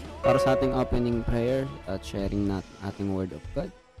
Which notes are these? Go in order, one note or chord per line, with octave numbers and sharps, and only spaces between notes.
F#4 C5 C#5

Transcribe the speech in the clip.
para sa ating opening prayer at sharing nat ating word of God.